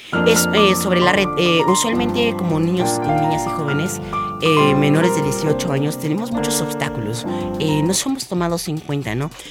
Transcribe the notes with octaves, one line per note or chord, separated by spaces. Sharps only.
F2 F3 A#3 D4 F6
F6
D6
D6
D3 F3 D4 C6
D6
D6
A#5
C6
G2 F3 C4
A#2 A#3 D4 G5
G5
F5
G5
A#5
D6
G2 D3 F3 F6
D6
D6
A#2 G3 C4 C6
A#4
A#4
C3 A#3 D4 C5
D3 A#3 D4
G2 F3 C4
A#5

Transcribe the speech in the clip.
es sobre la red. usualmente como niños, niñas y jóvenes, eh, menores de 18 años tenemos muchos obstáculos. Eh, no somos tomados en cuenta, ¿no?